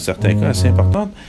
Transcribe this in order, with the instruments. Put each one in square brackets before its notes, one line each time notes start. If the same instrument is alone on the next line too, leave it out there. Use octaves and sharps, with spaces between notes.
[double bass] G#2
F#2